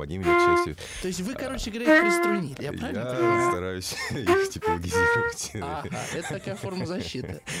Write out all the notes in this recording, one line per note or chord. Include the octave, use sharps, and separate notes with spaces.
F4
D#4
F4
F4
F4
G4
A4
A#4